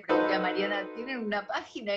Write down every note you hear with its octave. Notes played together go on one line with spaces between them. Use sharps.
D#4 F#4 A4 B4 C5